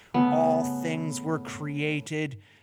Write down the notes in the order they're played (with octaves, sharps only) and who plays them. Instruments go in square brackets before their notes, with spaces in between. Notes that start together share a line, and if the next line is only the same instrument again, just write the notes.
[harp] C#3 A3 [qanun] B3